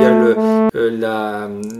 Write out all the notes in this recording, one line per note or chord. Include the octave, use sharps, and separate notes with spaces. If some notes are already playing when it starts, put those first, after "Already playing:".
Already playing: A3
A3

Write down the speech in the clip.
y a le, euh, la,